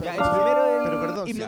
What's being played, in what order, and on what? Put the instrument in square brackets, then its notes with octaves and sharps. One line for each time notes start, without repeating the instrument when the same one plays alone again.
[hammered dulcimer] D4 F5